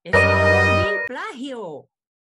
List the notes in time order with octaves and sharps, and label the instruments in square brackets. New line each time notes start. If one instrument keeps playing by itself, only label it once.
[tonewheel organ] F#2 [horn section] G3 D#5 [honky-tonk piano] A#4 B4 D5 [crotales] A#6 D#7